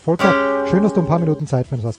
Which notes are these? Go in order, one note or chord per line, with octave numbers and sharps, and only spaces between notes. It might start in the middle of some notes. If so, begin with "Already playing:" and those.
G#3 C#4 G4